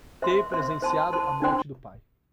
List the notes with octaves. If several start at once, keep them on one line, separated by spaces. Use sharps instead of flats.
C5 E5 C6
C5 E5 C6
C5 A5 C6
C5 A5 C6
D4 C5 G5 C6